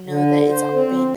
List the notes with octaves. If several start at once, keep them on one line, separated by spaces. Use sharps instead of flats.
D3
C5
C4